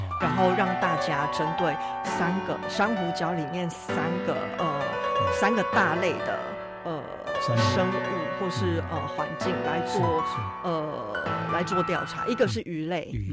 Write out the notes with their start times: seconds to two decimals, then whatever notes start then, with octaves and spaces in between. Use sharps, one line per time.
0.11 D6
0.20 B2 A3 E6
0.38 F#5
0.44 G5
0.52 F#5
0.59 E5
0.66 D5
0.82 C#5
0.98 D5
1.13 B5
1.24 B5
1.35 A5
1.47 G5
1.58 G5
2.05 G2 F#3 A3
2.63 D5
2.74 E5
2.86 D5
2.97 F#5
3.89 A2 G3 B3
4.35 E5
4.59 C#5
4.81 D5
4.93 B4
5.04 C#5
5.16 C#5
5.27 B4
5.43 C#5
5.53 B4
5.57 C#5
5.73 A2 F#3 A3 D5
5.96 E5
6.19 D5
7.27 D5
7.35 C#5
7.57 B2 F#3 A3 C#5
7.80 C#5
7.92 D5
8.04 C#5
8.96 C#5
9.18 D5
9.41 A2 E5
9.44 F#3 B3
9.64 F#5
9.88 A5
10.03 B5
10.19 C#6
10.34 D6
11.15 F#6
11.26 A2 E3 A3 E6
11.49 D6
11.72 E6
11.95 F#6
12.18 E6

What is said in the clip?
然后让大家针对三个珊瑚礁里面三个呃三个大类的。呃，生物或是呃环境来做呃来做调查，一个是鱼类，